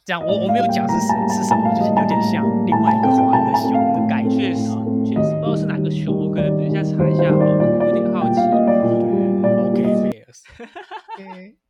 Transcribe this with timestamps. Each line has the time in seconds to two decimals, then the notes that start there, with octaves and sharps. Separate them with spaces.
0.21 D#5
0.29 A2 D5
0.49 F5
0.59 G3 A#3
0.69 G5
0.89 A2 A#5
1.09 A5
1.20 G3 A#3
1.30 A5
1.51 A2 A5
1.65 F5
1.80 G3 A#3 D#5
1.97 A5
2.11 A2 A#5
2.42 G3 A#3
2.72 A2 A5
2.87 A5
3.03 A3 C4 G5
3.18 G5
3.33 A2 A5
3.54 A5
3.64 A3 C4
3.74 F5
3.94 A2
4.25 A3 C4
4.55 A2
4.86 A3 C4
5.16 D#2 D#5
5.46 D#3 G3
5.77 D#2
6.08 D#3 G3
6.38 D#2 D5
6.69 D#3 G3
6.99 D#2 C5
7.19 C5
7.29 D#3 G3
7.40 D5
7.60 A#2 D5
7.80 D5
7.91 G3 A#3
8.21 A#2 G5
8.37 F5
8.52 G3 A#3 D#5
8.68 D5
8.83 A#2
9.13 G3 A#3
9.43 A#2 D5
9.73 G3 A#3
9.84 D#5